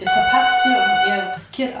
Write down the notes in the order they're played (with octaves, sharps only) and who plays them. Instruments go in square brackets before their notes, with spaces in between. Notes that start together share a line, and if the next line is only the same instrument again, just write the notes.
[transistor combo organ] F#5